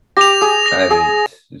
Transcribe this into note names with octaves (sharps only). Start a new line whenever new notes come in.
G4 A#6 F7
G#4 D#6
A#6 F7
G#4 D#6